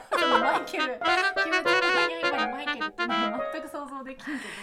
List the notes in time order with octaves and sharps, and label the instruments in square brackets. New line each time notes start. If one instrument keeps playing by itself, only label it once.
[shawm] F4
[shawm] E4 [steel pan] B4
[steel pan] C5
D#5 F5
[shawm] D#4
[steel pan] F5
[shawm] E4
[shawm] F4 [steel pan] E5 F#5
[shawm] F#4
G4
[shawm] G4 [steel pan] D5 E5
[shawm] F#4
[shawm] F4 [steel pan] B4 C#5
[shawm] F#4
F4
F#4
[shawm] F4 [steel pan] B4
[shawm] F4 [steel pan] B4 C#5
[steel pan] F5 G5
[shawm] D#4
[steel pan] F#5 G#5
[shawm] D4
D#4
F4
[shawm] E4 [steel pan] F5 G5
[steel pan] D#5 F5
C#5 D#5